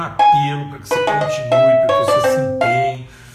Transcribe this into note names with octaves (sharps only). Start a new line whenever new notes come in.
G#5
B4
G#3
D#5
E5
C#5
D5
C4
F5